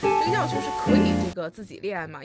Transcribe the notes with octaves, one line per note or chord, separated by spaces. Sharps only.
G4 A4 G#5 A5
B2
F#4 A4
F2 G#3 A#3 D4 F4